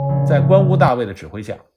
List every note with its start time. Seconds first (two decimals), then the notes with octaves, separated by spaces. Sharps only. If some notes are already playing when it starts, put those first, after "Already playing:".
Already playing: C#3
0.09 A#1
0.39 A2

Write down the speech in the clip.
在关乌大尉的指挥下，